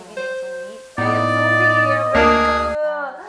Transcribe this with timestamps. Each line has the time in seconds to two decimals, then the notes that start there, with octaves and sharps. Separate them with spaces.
0.17 C5
0.98 A2 B3 D#4 D5 D#5
2.15 D2 A#3 D4 G#4 A#4